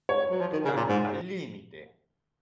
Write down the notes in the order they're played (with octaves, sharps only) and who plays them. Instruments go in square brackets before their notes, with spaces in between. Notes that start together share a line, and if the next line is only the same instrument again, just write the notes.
[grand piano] C#5
[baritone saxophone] F#3
F3
D#3
C#3
A#2
G#2